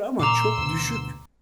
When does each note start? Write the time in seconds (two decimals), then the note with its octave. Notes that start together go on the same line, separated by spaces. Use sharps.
0.19 A#2 A#5 C6 D6 E6
0.58 D2 B2